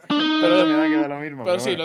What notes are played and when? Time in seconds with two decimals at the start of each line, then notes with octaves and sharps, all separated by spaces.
0.11 D4
0.19 D#4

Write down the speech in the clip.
Pero- me da que da lo mismo. Pero sí, bueno.